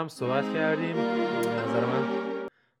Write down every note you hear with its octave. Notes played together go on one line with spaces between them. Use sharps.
G#3 C4 D#4
D#3 G3 A#3 F4 A#4
G3 A#3 C#4 G4 A#4